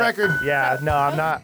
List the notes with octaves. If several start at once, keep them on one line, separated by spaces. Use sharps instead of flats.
F#6